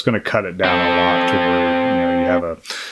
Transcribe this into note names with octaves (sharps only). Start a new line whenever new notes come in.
C4 A4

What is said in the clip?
going to cut it down a lot to where, you know, you have a